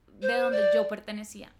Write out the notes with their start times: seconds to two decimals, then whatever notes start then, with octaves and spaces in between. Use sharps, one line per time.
0.22 C5
0.52 D5